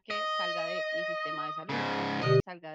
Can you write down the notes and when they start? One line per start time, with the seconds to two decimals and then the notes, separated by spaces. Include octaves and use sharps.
0.10 D#5
1.69 G#2 C#3
2.22 B2 D3 G4 D#5